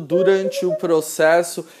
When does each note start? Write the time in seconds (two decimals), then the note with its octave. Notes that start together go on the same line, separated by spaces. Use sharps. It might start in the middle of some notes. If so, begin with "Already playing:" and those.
0.11 C5
0.18 C#5
0.44 C5
0.55 C#5
0.69 D#5